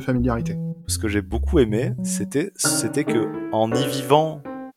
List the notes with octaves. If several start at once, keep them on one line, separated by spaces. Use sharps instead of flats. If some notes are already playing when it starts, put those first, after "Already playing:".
B1
E3
F2
C#2
B2
F#3
C3 D#3 C#4 D4 F6
D#3 G#3 A3
E4
C#4 D4 F#4 A4 B4 C5
C4